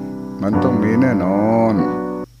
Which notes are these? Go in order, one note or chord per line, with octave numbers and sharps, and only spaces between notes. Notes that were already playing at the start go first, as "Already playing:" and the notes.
Already playing: C3 E3 G3 D4
G2 F#3 B3 D4 F#4
F#3 B3 D4 F#4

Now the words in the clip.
มันต้องมีแน่นอน